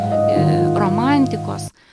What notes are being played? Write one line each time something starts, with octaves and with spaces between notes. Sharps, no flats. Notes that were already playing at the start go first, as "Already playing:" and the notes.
Already playing: G#2 F#3 D#5 F5 F#5
D#5
D#3 F4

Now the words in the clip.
e, romantikos.